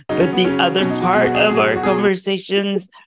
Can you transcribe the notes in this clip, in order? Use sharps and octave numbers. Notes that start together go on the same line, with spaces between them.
C#3 F#3 D#4
C#4
B3
C#3 F#3 C#4
B2 F#3 C#4
D#4
F#4
B2 F#3 G#4
F#4
G#4
B2 F#3 G#4
F#4
B2 F#3 G#4